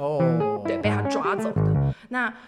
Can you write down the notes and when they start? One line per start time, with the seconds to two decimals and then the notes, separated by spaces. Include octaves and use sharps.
0.20 E3
0.40 G#4
0.65 E4
0.84 G#2
1.05 C#4
1.25 G4
1.39 A3
1.56 G#1
1.75 C#2